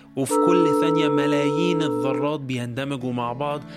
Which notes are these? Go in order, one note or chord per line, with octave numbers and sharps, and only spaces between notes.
D4 A4 B4 A#5 E6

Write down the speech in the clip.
وفي كل ثانية ملايين الذرات بيندمجوا مع بعض